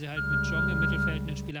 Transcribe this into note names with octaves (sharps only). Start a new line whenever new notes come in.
C#2 G3 F6